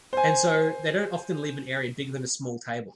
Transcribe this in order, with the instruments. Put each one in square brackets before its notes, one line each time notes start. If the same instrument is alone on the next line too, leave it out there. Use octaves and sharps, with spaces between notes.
[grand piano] C5 G#5